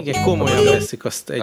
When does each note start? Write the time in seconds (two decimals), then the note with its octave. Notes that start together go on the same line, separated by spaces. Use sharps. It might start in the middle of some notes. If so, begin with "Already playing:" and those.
0.14 A1 G2 D#3 G#3 F#4
0.47 G4
0.57 G#4
0.67 G4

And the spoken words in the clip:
Igen, komolyan mondtam, veszik azt egy.